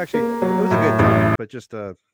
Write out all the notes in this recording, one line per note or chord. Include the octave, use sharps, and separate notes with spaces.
A#3
F#3
A2
A1